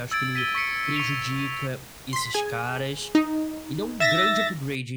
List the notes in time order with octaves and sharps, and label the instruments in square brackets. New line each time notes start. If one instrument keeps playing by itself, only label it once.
[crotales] E6 G#6 A6 D7
B6 D#7 G7
C#6 B6 C#7 D7
C#6 C#7 F7
[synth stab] C6 B6
G#4 G#5
D#4
[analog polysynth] E5 A6 A#6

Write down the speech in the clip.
acho que ele prejudica esses caras. Ele é um grande upgrade